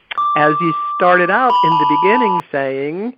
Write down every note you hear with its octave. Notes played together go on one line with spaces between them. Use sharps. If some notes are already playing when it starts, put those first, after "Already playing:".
D6
B5
A5
B5
A5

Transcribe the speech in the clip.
as you started out in the beginning saying,